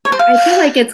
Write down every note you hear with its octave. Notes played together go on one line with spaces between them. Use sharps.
C#5
C5
F5